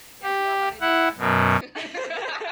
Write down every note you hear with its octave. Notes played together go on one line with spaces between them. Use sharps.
G4
E4 F#5
F#2 B2